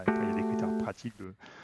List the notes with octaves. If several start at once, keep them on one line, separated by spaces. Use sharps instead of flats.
A3 F#4 G4